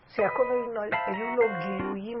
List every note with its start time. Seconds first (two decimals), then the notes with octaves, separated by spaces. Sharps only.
0.19 B4 D#5
0.92 C5 E5 F5 A5 B5
1.14 F#4 E5 A#5
1.41 F#4 C5 F5
1.79 C4 D4 F4 F#4 A#4